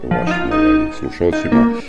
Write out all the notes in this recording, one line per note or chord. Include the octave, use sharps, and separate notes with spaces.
F3
D#4
F4
D#4
D#4
A#3